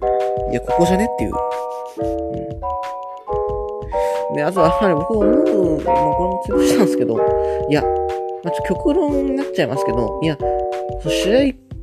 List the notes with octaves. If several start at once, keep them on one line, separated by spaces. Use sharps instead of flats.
G4 B4 D#5 F#5
B4 D#5 F#5 A#5
B4 D#5 F#5 A#5 D6
E4 A4 D5 F5
C#5 F#5 B5
G#4 B4 D#5 G#5 C6
B4 D5 G5 A#5
C#5 F5 A5 C#6
D#4 F#4 A4 C5 D#5
C5 F5 A#5
D4 F#4 B4
G4 A#4 D#5 G#5
F#4 A#4 D#5 G5
A4 D5 F5 A5
F#4 A4 C#5
G4 A#4 D5 G5 B5
F#4 A#4 D5 F#5
E4 A4 C5 D#5